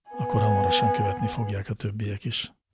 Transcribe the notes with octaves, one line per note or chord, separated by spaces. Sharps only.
B3 G#5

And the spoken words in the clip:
akkor hamarosan követni fogják a többiek is.